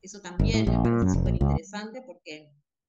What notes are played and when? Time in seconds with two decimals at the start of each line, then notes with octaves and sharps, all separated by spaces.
0.39 G1
0.54 A2
0.67 A#1
0.85 A#2
1.02 F#2
1.13 F1
1.26 A#1
1.41 C#2